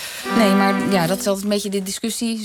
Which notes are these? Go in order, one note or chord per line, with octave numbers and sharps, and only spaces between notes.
G3 B3 G4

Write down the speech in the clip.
Nee, maar ja, dat is altijd een beetje de discussie.